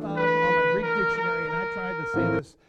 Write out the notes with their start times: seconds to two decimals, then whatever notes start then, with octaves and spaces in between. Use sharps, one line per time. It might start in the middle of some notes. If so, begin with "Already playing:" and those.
Already playing: E3 A3 D4 F4
0.16 B4
0.83 A#4
1.16 A#4
1.48 A#4
2.14 A2 F3 A3 C4 E4